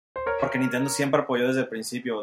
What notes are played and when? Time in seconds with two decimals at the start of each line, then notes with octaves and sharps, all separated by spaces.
0.16 C5
0.26 A#4 C#5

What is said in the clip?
Porque Nintendo siempre apoyó desde el principio.